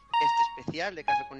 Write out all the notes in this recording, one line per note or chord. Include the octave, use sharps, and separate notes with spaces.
A#5
G#5